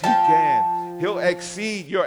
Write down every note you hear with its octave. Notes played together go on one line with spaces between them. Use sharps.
F3 G5 A5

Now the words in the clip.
He can. He'll exceed your